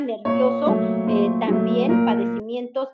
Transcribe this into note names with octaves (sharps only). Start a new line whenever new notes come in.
A#2 C#5
F#3 A3
A#2 C5
F#3
A3
A#2 A#4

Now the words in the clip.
nervioso, eh, también padecimientos